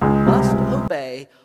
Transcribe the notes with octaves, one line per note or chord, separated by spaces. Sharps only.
C#2 G#3
C3 G3
C#2